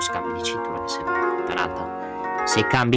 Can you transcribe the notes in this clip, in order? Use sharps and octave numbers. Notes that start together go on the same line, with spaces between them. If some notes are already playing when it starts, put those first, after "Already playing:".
Already playing: F4 C5
A#3
A#3
A#3
C#4
C#4
C#4
F#3 F4
F#4
F4 G#4
F#3
C#4
F#3
F#3
D#4
F#3 F#4
F#3 G#4
D#4 A#4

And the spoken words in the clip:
scambio di cintura che sembra una puttanata. Se cambi